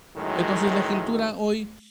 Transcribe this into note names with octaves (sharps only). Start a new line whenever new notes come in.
F#2 A2 D#3 E3 F#3 G#3